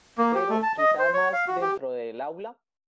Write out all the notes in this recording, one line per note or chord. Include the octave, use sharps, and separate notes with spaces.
A#3
G4
A3
A5
D#5
C5
C#5
F5
F#4
G4